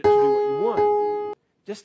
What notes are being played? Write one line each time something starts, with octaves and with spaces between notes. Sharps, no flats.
G#4
G#4